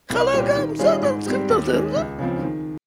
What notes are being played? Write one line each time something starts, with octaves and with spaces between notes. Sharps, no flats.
C2
A#2 G3 C#4 G4
D#3
G3 C#4 F4 G#4
G#2
G3 C4 G4 C5
D#2
D#3 G#3 C#4
C#2
C#3 F3 C4
D#3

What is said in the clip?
חלל גם, בסדר, צריכים לטרטר, זהו.